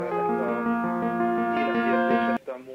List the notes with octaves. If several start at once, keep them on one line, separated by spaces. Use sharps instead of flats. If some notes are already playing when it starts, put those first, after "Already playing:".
Already playing: F3
G#4
A#3
A#3
A#3
F3
A#3
F4
A#3
F4
A#3
C5
A#3